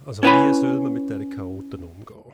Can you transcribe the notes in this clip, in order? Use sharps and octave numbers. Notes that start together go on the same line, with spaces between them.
C#4 E4 B4 C#5 G#5 B5